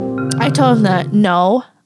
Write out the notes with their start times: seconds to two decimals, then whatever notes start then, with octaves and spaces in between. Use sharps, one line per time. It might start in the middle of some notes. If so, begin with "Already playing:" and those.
Already playing: A#2 G3 C4
0.18 C#3
0.30 D#3
0.42 C#3